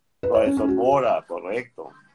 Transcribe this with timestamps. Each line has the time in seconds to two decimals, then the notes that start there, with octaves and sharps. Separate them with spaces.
0.23 B4
0.35 C#5
0.46 C#4
0.57 C#4
0.68 F#4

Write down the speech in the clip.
Profesor Mora, correcto.